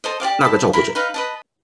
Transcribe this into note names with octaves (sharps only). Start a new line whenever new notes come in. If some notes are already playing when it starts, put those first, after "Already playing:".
A4 C5 D#5
G4 D5 F5 D6
A5 B5
E4 A#4 B5
D#4 B4 F5
B4 D#5 A5